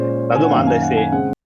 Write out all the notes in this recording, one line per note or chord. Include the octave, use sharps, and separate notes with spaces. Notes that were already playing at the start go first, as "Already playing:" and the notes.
Already playing: A#2 G#3 C#4 C5
G#5
F#5
F#2 D#3 A#3 F5
G#5
F#5
G#5
C#3 G#3 C4 F#5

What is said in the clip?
La domanda è se